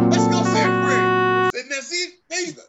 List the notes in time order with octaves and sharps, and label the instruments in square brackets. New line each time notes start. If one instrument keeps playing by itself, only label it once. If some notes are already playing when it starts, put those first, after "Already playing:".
Already playing: [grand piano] A#2 F#3 C4 F4
[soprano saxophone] A4
F#4
A4
F#4